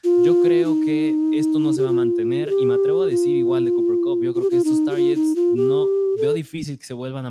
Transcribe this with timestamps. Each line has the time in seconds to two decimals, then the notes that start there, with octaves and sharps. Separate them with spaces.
0.04 F4
0.65 D#4
1.78 G4
1.88 F4
2.45 A4
2.49 G4
3.10 F4
4.34 F4
4.42 G4
4.50 F4
4.64 D#4
4.90 G4
4.96 F4
5.15 D#4
5.36 F4
5.57 G4
6.18 A4